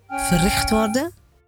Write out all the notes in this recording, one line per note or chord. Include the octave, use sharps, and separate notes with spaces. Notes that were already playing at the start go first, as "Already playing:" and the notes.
C#4 G5 G#5 F6